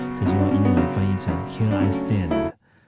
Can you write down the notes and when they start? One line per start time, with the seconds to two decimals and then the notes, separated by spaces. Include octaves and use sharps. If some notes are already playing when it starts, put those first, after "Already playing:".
Already playing: F#2 C#3 F#3 B3
0.26 F#2 C#3 F#3 C#4
0.39 D4
0.51 C#4
0.65 B3
0.77 F#2 C#3 F#3
1.28 F#2 C#3 F#3
1.71 D4
1.79 C#3 F#3 A3 C#4
2.31 C#3 F#3 A3 E4